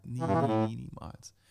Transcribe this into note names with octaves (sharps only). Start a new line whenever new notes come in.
E3
G2
E3
C#3
A2